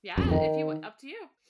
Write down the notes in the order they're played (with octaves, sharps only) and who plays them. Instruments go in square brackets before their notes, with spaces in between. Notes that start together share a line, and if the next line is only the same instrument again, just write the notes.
[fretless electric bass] F#2
F2
D#3